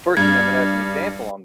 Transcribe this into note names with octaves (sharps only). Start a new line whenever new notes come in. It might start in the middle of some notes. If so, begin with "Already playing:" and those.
G2 G#6